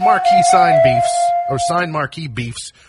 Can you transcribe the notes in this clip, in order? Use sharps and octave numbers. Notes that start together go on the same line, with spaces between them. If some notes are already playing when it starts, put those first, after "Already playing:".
F#5
F5
F#5
E5
F5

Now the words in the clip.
marquee sign beefs or sign marquee beefs.